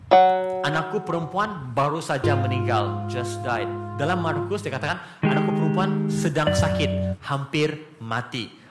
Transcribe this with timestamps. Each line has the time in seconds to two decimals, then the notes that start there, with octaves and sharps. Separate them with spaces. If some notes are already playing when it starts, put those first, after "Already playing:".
0.11 F#3 F#5
2.24 G#2 F4
5.23 D#3 G#3 G4
6.47 F#2 D5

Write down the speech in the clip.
Anakku perempuan baru saja meninggal, just died. Dalam Markus dikatakan anakku perempuan sedang sakit, hampir mati.